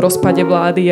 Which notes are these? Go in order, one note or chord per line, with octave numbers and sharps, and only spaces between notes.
F#4
A4
C#4
F4
A#4